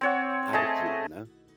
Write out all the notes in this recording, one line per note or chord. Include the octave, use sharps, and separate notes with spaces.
C4 C#5 F#5
A3 G#4 D#5 A5